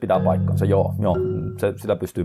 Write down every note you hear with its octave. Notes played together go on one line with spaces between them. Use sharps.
G2 D3 F#3 A#4
F#4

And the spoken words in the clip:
pitää paikkansa, joo, joo se, sitä pystyy